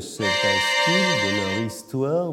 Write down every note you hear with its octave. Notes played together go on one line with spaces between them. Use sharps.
C5 D5 A#5 G6 A#6 C7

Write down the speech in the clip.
se passe-t-il de leur histoire